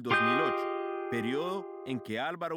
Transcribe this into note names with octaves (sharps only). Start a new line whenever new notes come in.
F4 G4 G#4 D#5 G6